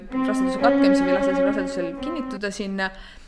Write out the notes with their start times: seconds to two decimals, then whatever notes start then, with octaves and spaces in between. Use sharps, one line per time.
0.12 C4
0.58 C#4
1.97 C4